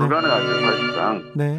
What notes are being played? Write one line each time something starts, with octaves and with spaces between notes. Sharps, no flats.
B2 D3 D5 D6 F6